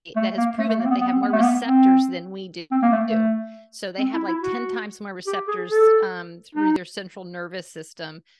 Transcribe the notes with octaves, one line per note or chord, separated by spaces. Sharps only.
A3
A#3
A3
A3
A#3
C4
B3
B3
C4
B3
A3
A#3
B3
C4
C4
A#3
A3
A3
C4
E4
E4
F#4
G4
G#4
A4
D#4